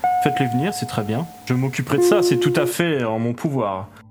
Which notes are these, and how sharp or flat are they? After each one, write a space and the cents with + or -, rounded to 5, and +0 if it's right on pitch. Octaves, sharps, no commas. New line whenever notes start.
F#5 -30
F4 +20